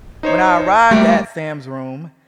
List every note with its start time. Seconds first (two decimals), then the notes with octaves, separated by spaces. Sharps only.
0.23 D#4 C5 C#5
0.91 G3 A3 A#3 D7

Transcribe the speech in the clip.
When I arrived at Sam's room,